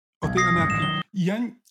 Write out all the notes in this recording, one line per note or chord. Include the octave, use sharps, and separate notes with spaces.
B1 G#6
D#6 A#6 C7
G2 A#2 C#3
A1 D3 E7
D#3 F#3 G7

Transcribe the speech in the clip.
o tej anarchii. Ja